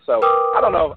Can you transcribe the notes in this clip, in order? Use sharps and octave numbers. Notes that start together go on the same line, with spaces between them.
A#4 B4 G5 D6 D#6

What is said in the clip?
So I don't know.